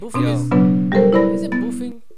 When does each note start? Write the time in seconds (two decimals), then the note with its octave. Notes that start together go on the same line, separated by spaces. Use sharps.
0.14 B2 C4 D4
0.51 C#3 F#3 B3 D4 B4
0.92 G3 G4 A4 A#4 C5
1.12 E4 B4 C5 D5 B5 A#6
1.52 B3 A6